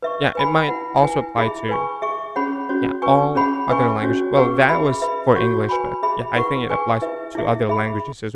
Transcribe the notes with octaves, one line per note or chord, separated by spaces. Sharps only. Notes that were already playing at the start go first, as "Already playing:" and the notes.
B4 E5 C#6
B4 G#5 B5
E4 B4 F#5
E4 B4 G#5
E4 G#4 E5 B5
B4 G#5 C#6
G#4 E5 C#6
C#4 G#4 C#5 F#5 B5
C#4 F#4 C#5
B4 G#5 C#6
C#4 G#4 C#5 F#5 B5
G#4 B4 E5 G#5 C#6
C#4 F#4 C#5
G#4 B4 F#5 C#6
G#4 B4 E5 B5
B4 E5 B5
F#4 C#5 F#5 C#6
B4 G#5 B5
G#4 E5 B5
E4 B4 F#5 C#6
G#4 B4 G#5 C#6
E4 B4 E5
E4 G#4 E5
G#4 E5 B5